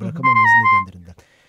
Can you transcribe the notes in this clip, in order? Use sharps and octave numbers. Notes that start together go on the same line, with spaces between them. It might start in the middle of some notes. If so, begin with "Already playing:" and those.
C6
C6
A#5
C6